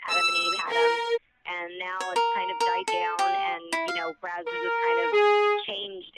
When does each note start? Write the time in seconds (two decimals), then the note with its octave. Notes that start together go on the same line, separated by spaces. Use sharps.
0.10 E6
0.69 A#4
2.00 C#5
2.16 A#4
2.60 A#4
2.88 A4
3.19 G4
3.72 E4
3.88 F5
4.47 A#4
5.13 G#4